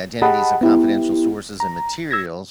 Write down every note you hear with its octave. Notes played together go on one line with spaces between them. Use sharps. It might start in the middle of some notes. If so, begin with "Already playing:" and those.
G4 G#4 D#5 F#5 A5 B5
B3 E4 G4
A#5
E6 G#6 A#6